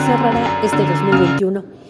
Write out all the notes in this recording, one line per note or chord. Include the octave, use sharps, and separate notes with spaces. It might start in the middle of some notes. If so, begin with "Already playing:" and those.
Already playing: F#2 D3 C4 F#6
F#2
D3
C#3 F6